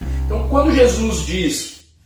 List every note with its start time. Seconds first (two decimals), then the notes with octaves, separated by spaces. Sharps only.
0.01 C2 D4